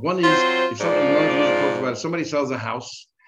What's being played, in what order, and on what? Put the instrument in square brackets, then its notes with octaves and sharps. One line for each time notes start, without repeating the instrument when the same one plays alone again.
[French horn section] F#3 C4 C5 [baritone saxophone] F4
[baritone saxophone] G#2 [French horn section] F3 F4 D5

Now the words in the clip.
One is if somebody, more kedusha talks about it, somebody sells a house